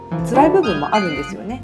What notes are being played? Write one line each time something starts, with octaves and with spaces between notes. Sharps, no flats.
E3 F3
D3 F3 D4 E4 F#4
D#6 F6 G6 G#6
D#6 F#6 C7 D7